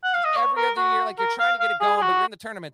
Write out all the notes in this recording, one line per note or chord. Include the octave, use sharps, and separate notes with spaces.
F#5
F5
D#5
C#5
A#4
F#4
A#4
F5
F5
G#4
G#4
F#4